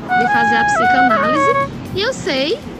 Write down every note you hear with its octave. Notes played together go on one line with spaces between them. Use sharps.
F#5
F#5
G#5
E5
F#5
F#5
E5
C#5
D#5
C#5
C#5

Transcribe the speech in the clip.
de fazer a psicanálise e eu sei